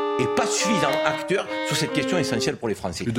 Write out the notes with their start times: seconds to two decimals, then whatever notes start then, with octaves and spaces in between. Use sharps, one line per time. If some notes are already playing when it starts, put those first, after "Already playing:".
Already playing: D4 G#4
0.59 D4 C5
0.88 D#4 D#5
1.17 D5
1.46 D#4 C5
1.75 A#4
1.90 C4
2.05 A#4
2.08 G#4
2.34 G4